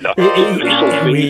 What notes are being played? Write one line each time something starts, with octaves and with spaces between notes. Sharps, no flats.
F4 G4 A#4 C5 D5 D#5
A#2 C#4 D4